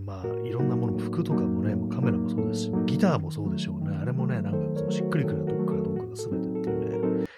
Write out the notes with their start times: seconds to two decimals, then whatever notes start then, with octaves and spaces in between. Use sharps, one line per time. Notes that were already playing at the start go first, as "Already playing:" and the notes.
0.24 A2 F#4 A#4
0.59 F#3 A#3 D#4 F#4
0.95 A2
1.31 F#3 A#3 D#4
1.66 A2
2.02 F#3 A#3 D#4
2.38 A2 A4
2.73 F#3 A#3 D#4
3.10 D#3
3.45 F#3 A3
3.82 D#3
4.17 F#3 A3
4.52 D#3 A4 C5
4.76 A#4 C#5
4.88 F#3 A3
5.00 F#4
5.24 D#3 A4
5.47 F#4 A#4
5.59 F#3 A3
5.71 A4
5.95 A2 F#4
6.19 A4
6.31 F#3 C4 D#4
6.55 A4
6.67 A2 F#4 A#4
6.93 A#4
7.03 F#3 C4 D#4 A4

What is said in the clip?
まあ、いろんなもの、服とかもね、もうカメラもそうですし、ギターもそうでしょうね。あれもね、なんかそうしっくりくるかどうかが全てっていうね、